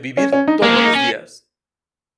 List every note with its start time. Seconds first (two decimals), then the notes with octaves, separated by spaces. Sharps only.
0.17 C#4
0.32 C#4
0.48 D#4
0.62 G#3 A#3
0.69 F3
0.74 G#3
0.79 C#4
0.85 D#4
0.96 C#4